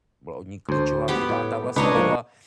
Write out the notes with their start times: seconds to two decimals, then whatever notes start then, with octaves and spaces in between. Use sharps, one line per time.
0.69 D2 C5
1.08 B3 G4 G5
1.29 A2
1.76 C#2 D4 D#4 B4 C#5 D#5
1.95 F3 A#3